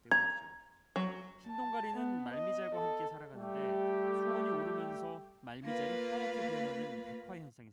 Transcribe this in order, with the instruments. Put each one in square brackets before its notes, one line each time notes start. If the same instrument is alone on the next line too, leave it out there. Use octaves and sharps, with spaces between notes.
[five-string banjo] A#5 [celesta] G#6
[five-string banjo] F#3
[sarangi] A5
B3
D#5
A4
[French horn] G3 [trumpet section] A3 G4
[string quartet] A#3 F4 B4